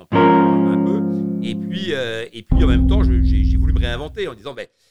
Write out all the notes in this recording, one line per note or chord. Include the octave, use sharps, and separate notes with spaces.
G#2 F3 C#4 A#4
E1 B1 E3 C4